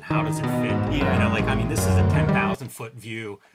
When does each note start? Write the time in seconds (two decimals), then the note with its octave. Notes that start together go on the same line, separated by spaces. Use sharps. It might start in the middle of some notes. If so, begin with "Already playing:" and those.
0.10 D#3
0.44 B2
0.70 G#2
0.87 G#1
1.01 F#2
1.17 G#3
1.38 A1
1.78 F#2
1.99 D2
2.14 D#3
2.29 G3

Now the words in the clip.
How does it fit? Yeah. You know, like I mean, this is a ten thousand foot view,